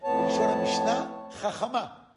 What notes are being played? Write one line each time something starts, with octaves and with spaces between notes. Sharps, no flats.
F2 A2 B3 C#5 A5